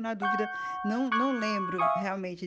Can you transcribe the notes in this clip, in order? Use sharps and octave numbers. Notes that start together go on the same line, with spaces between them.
F#5 C#6 G6
C#6 D6 F#6 G#6
E5 F5 G#5 C#6 D#6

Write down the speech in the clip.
na dúvida, não, não lembro realmente